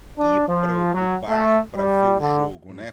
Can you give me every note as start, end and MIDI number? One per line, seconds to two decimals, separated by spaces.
0.18 0.48 62
0.48 0.91 53
0.94 1.16 54
1.30 1.60 57
1.76 2.16 55
2.20 2.46 50